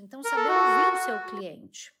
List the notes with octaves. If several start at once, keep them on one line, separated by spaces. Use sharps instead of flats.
A#4
A4
F#4